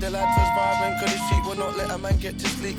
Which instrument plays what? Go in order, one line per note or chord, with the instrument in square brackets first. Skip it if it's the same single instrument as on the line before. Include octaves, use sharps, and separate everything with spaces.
[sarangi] F5 [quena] A#5
[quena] B5
G#4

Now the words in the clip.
The lad was vibrant, cause the street will not let a man get to sleep.